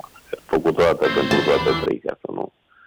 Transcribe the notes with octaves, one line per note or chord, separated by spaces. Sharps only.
A1 A2 C4 C5 C#5
G#4 A5
D#1 E2 D4 B5
E3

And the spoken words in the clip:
Am făcut o dată pentru toate trei, ca să nu